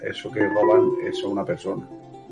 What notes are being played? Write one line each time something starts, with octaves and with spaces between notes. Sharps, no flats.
D#4
D#4
F4
F#4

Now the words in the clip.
eso que roban es una persona.